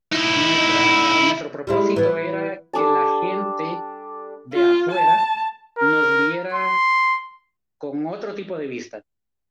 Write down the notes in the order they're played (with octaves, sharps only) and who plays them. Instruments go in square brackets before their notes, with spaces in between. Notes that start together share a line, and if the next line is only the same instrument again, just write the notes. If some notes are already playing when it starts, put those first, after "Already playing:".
[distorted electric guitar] D#4 E4
[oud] G3 G#3 E4
E3 B3
[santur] G3 D4 A4 A5
[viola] F4
A5
[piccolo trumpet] A#4
C6